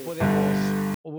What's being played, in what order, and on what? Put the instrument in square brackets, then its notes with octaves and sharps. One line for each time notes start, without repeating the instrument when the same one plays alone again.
[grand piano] G1 G2 D3 G3